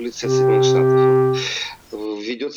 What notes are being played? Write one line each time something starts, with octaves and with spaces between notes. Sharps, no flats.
C3 G4